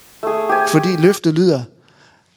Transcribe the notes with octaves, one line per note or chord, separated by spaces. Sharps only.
A3 G#4
G4 G#5